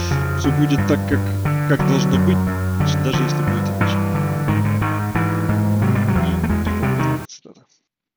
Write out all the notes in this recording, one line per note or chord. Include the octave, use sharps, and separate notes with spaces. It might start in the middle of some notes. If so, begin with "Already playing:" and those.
Already playing: F2 F3
C#3
D3
G2
G2
D3
D3 F#3
F#2
F#2
D3
D3 F3
G2
G2 E3
D3
G#2 D#3
D3
G#2 D#3
G#2 E3
G#2
C3 F#3
G3
F#3
E2
A3
E2 G#3
G#3
C3 G3
D#3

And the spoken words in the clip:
все будет так, как, как должно быть, даже если будет иначе. Не, не помню, откуда цитата.